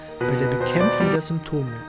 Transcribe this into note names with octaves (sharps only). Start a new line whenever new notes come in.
B2 B4
B4
B2 C5
D5
G3